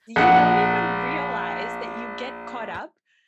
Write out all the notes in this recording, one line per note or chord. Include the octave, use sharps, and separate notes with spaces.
A#1 F#5